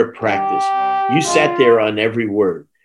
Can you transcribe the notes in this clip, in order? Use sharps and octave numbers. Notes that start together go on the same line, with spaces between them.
G2 D#3 G3 G4
C3 G3
F2 D3 G#3 F4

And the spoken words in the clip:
a practice. You sat there on every word.